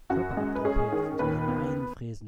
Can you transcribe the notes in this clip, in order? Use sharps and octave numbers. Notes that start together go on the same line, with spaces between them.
F#2 F#4
G#3
B4
C#4 G#4
D#3
D#2 B4
B3